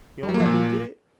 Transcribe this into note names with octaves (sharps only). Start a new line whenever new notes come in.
G3
F#3
A#3
F3
A#2